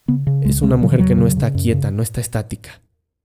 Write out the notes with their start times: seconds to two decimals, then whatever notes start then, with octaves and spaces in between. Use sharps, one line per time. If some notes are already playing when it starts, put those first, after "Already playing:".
0.08 C#3 B3
0.27 C#3
0.45 C#2 G#3
0.63 C#3 G#3
0.82 C#3 F#3
0.92 E3
0.99 E2 F#3
1.18 C#3
1.37 C#3
1.55 F#2
1.73 C#3